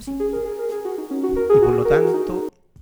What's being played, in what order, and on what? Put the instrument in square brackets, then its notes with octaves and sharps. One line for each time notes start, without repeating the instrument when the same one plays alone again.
[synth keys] C#4
G#4
A#4
G#4
A#4
G#4
F#4
D#4
C#4
F#4
A#4
G#4
F#4
A#4
G#4
F#4
D#4